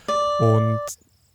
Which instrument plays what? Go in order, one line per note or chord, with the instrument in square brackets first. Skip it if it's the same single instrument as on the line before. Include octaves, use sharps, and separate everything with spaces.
[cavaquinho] D5